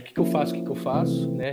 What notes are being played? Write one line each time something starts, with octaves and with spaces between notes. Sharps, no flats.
F3 A#3 C#4 E4
C3 E3 A3 C4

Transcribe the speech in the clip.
O que, que eu faço? O que, que eu faço? Né?